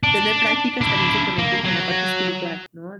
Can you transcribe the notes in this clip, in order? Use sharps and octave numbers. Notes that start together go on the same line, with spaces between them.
D4
D4 E4
A#3
F#3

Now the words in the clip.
Tener prácticas también que conecten con la parte espiritual, ¿no?